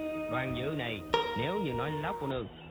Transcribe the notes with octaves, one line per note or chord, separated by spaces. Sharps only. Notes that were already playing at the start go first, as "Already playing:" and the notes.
Already playing: D#4
A#4